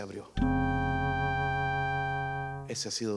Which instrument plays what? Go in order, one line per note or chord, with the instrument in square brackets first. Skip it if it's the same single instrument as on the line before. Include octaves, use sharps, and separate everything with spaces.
[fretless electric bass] F1 C4 [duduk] C#3 [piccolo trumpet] G5